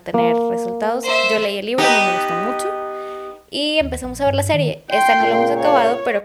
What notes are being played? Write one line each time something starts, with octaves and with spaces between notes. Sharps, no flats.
A#3
C5 E5
B3 D#4 G4
D#2
A#1
G2
D#3
G5 C6
C#2 A#2
C#5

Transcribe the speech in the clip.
tener resultados. Yo leí el libro, a mí me gustó mucho. Y empezamos a ver la serie. Esta no la hemos acabado, pero